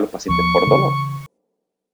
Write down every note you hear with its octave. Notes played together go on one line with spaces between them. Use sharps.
D#2 F3 B3 C#6
C#3 E3